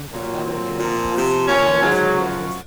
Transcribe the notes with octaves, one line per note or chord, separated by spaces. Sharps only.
A#2 F#3
A#2 F#3 C4
A#2 F3
C3 F3
A#2 F3 C#4
G#2 F#3
F#2 F3 F#4